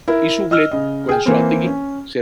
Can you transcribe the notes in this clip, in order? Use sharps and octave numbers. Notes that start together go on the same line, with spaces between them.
E4 A#4
D#5 E6 F6
C#3 D#5
G#4 G5
E3 A#3 C4
C#4